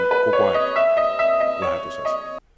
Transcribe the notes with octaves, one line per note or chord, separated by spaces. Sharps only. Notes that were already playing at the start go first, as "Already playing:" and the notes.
Already playing: B4
B4
C#5
D#5
E5
D#5
E5
D#5
C#5
D#5